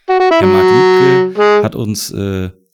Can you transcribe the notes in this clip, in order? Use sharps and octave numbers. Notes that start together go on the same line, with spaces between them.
F#4
F#4
E4
F#3
G#3